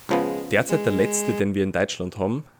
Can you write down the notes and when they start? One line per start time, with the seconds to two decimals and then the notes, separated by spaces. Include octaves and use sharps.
0.09 C#2 C#3 F3 G#3 B3
0.70 G#3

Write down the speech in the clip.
derzeit der letzte, den wir in Deutschland haben.